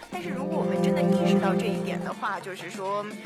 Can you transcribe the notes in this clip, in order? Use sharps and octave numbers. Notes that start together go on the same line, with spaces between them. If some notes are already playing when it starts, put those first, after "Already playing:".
F3 G3